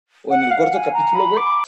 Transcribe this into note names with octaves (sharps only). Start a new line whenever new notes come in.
F#5
F5
G#5
A#5
B5
D6